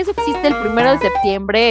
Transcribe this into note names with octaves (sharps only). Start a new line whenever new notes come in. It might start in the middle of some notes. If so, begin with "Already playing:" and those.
A#4
F#4
A#3
E3
B4
G5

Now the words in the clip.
eso existe el primero de septiembre